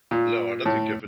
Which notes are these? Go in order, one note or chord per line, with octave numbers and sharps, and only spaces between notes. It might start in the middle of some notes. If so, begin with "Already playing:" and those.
A#2
A2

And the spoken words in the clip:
Lördag tycker jag, för